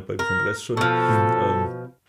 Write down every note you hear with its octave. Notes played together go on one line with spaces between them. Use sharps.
A#4
B2 F3 A4